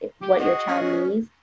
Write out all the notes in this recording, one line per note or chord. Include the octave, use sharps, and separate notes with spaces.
G4
F#4 G#4 D#5 F#5
C#4